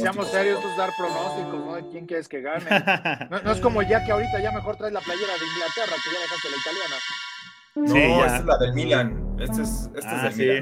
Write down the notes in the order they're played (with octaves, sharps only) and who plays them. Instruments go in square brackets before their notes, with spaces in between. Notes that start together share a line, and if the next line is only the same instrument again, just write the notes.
[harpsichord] A#3 E4 G#4 [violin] A5 G#6
[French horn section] D2 D3 [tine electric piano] F4 [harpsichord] G4 A4 D5
[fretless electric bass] D1 G1 F#3
[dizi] F#5
[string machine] B5 C#6 F6 G6 A6 A#6
[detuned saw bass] D4
G#1
D#1
B2
D#1
A3
F1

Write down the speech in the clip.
Seamos serios, es dar pronósticos, ¿no? De quién quieres que gane. no, es como ya que ahorita ya mejor traes la playera de Inglaterra, que ya dejaste la italiana. No, esta es la del Milan. Este es, este es ah, del Milan.